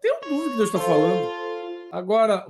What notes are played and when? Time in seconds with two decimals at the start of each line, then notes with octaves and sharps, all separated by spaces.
0.23 C#5
0.76 F4 A4 C5